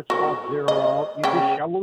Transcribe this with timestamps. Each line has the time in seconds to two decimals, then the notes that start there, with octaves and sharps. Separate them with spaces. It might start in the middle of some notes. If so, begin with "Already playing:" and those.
0.10 F#4 A#4
0.68 D#5
1.24 C#3 G5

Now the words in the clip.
It's about zero out. You just shovel